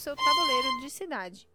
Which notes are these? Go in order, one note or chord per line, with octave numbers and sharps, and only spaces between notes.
C6